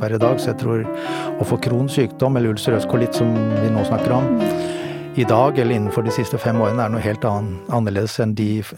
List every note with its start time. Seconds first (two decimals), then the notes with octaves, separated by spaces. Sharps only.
0.20 D2 D#4 F4
0.42 C4
0.62 F3
0.84 D4 E4
1.05 D3 E4 F#4
1.25 D#4 F4
1.46 F3 C4
1.61 D4
1.67 C#4
1.89 D#3
2.30 F#1
2.66 D#4
2.72 F#2 C4 D4
2.93 C#4 D#4
3.14 D#3 D#4 F4
3.35 C#4
3.50 D4
3.56 D2 C#4
3.77 C4 D4
3.98 E1 C#4 D#4
4.19 D4 E4
4.40 E3 D#4 F4
4.82 D2
5.24 F#3 E4 F#4
5.45 F4 G4
5.65 F#3 F#4 G#4
5.86 G4 A4
6.07 C2 A4 B4
6.36 C#5
6.45 C5
6.50 B2 B4 C#5
6.64 B4 C#5
6.92 D#3
7.33 G3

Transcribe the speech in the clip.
per i dag. Så jeg tror å få Crohns sykdom, eller ulcerøs kolitt som vi nå snakker om, mm i dag eller innenfor de siste fem årene er noe helt annen, annerledes enn de